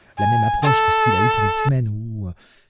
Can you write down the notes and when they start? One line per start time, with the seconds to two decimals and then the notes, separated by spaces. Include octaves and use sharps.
0.18 G#5
0.63 A4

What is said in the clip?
la même approche que ce qu'il a eu pour X-Men où